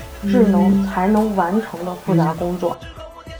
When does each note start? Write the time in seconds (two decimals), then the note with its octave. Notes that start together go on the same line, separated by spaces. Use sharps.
0.23 G3
2.07 E3